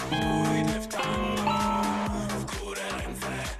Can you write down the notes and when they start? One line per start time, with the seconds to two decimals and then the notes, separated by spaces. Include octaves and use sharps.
0.12 D#3 A3 G5 G#5
0.99 G#3 F#4 C5
1.47 A5 A#5 E6